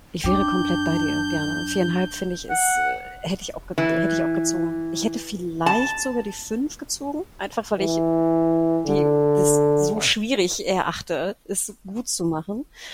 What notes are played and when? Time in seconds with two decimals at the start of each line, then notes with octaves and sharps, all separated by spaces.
0.24 F#2 D4 G5 D6 G6
2.50 F#5
3.78 E3
5.66 A5
7.79 E3
8.86 D3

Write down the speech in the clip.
Ich wäre komplett bei dir, Björn. Viereinhalb finde ich ist, äh, hätte ich auch, hätte ich auch gezogen. Ich hätte vielleicht sogar die fünf gezogen, einfach weil ich die, das so schwierig erachte, es gut zu machen.